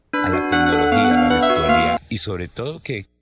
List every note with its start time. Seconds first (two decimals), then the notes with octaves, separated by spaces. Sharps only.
0.13 D4 B4
0.33 F#4
0.52 D4 F#5
0.66 F#5
0.73 A4
0.78 F#5
0.92 B3 F5
1.04 F#5
1.11 D4
1.17 F5
1.30 B4 F#5
1.43 E5
1.50 F#4
1.56 E5
1.69 A#3 F5